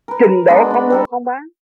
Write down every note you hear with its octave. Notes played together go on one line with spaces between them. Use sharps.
A#4 B4
G#3 B3 D4 F#4
D4 B5
G3 A4 A#4